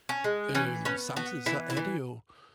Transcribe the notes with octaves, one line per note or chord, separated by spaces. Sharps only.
C#4
G#3
E3 C#4
B3 C#4
B3 F#4
E3 E4
E4
E3